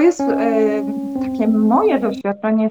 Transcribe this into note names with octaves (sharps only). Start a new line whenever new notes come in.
C#4
C4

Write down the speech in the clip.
jest takie moje doświadczenie